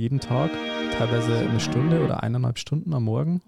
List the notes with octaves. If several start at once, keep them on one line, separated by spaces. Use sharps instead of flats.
A#3 D#4 G4 A#4
D#3 F#3 A#3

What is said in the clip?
jeden Tag, teilweise Super. eine Stunde oder eineinhalb Stunden am Morgen.